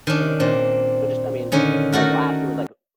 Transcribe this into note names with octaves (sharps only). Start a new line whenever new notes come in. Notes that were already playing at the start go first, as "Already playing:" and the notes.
D#3 C#4 D4
A#2 C4 D4
D3 D#3 C#4 D#4
D#3 A3 F#4 A#4